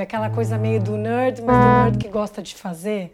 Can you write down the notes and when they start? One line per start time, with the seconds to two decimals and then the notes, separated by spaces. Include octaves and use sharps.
0.17 A2
1.48 B1 G#3 B3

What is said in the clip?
Aquela coisa meio do nerd, mas do nerd que gosta de fazer.